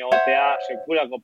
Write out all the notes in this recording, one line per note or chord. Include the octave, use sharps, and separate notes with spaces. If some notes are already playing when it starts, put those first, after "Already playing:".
C5 C#5 E5 F#5